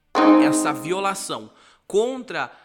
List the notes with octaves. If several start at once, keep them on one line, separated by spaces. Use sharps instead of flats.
G#3 C4 D#4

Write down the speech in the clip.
essa violação contra